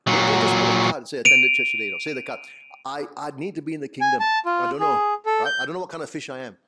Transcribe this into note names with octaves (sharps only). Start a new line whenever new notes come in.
A#2 F#3
D7 D#7 F7
G#5
A5
F4
G#4
A4
G6